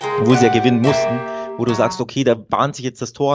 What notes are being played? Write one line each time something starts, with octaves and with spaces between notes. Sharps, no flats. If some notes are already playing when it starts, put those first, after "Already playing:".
G#3 A#3 G5
G4 D5 F#5
A#3 F#4 G4 E5
F#3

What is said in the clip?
obwohl sie ja gewinnen mussten, wo du sagst, okay, da bahnt sich jetzt das Tor